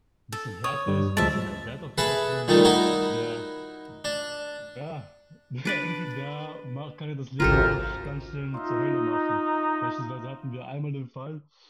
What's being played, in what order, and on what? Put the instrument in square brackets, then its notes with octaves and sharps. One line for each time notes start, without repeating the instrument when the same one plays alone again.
[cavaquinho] A4
[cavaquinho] C#5 [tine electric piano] D#6
[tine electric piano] G2 G3
[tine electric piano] D2 F3 G#3 [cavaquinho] E5 A5
[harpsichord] G#4 A4 B4 E5
A#2 D#3 G3 A3 D#4
D#4 E4 F#4 A#4 D#5
D4
[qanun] D4 B4 D5
[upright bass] G#1 C#2 [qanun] F4 G4 A4 [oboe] A#4
[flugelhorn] D#4 [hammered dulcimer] F4 D#5 E5